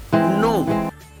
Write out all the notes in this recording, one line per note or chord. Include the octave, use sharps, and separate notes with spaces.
E3 G#3 C4
E3 G#3 C4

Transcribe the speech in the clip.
No,